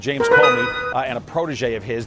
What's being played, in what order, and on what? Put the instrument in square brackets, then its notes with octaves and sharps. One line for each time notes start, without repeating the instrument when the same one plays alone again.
[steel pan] A#4
B4
D#6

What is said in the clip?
James Comey, uh, and a protege of his.